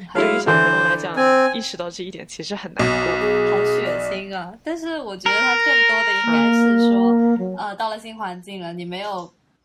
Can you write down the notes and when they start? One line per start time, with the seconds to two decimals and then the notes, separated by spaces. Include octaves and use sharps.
0.15 F#3 G#3 E4 F5
0.47 D3 E3 D4 C5
1.17 C4 G#5
2.79 B1
3.21 G#4
3.86 D5
5.26 A#4
6.24 A#3
7.38 F#3